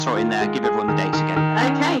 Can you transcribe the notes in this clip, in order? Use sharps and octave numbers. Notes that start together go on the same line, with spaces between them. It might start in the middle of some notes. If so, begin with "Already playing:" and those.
Already playing: D#3
F4
G#3
G#4
D#3
D#3
D#3
C#4